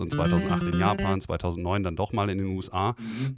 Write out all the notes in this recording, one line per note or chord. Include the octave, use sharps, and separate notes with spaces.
D3
F3
G3
F3
F3
F3
G3
G3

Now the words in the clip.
und 2008 in Japan, 2009 dann doch mal in den USA mhm.